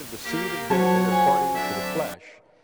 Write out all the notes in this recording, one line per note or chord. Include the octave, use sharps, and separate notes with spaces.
A#3 G4
F3 F#3 C5 C#5 F#5 A5 G#6
G#5
D3 C4 D4 E5